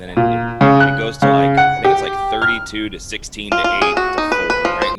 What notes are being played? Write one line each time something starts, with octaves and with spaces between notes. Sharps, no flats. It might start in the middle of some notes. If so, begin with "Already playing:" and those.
A#2
C#3
F#6
C#3
F#5
G4
F6
F4
F4
G#4
F#4
D#4
B4
B4
F3
C5